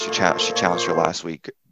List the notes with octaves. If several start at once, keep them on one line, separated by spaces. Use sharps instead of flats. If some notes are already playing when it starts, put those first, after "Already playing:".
Already playing: A3 D#4 F4
A#2 A4
F3
A#2
A#2 C#5
A#2
C5
A#2